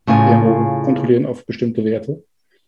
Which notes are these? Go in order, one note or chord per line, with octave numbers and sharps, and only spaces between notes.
A2 C#3 F4 G#5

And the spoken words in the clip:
irgendwo kontrollieren auf bestimmte Werte.